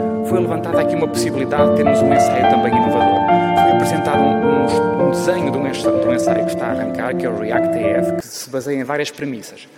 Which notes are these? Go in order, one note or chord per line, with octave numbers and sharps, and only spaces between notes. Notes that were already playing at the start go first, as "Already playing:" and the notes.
Already playing: A#2 A3 D4 F5
A#2
D4 D5
A#2
A3 D5
E5
A#2
E5
F5
A3 G5
A5
D4
G5
F3 F5
G5
A#2
A3 G5
A#4
D4
A#4
F3 C5
A#2
E4 D5
C5
D5
F3 E5
C4
F3
E4 E5
D5
F3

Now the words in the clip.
foi levantada aqui uma possibilidade de termos um ensaio também inovador. Foi apresentado um, um, um desenho de um, de um, ensaio que está a arrancar, que é o REACT-AF, que se baseia em várias premissas.